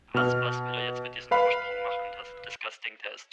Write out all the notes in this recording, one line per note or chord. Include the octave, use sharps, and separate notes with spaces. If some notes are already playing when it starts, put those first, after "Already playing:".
B2 F6
B4 F5 B5